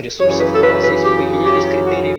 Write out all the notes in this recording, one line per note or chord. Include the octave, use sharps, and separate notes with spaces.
F#2 C#3 E3 C#5
B4
A4
B4
B4
G4
G4
F#4